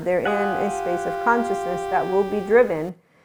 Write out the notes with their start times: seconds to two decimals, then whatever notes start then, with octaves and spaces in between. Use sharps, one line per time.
0.25 F4 G4 F#5 G#5 D#6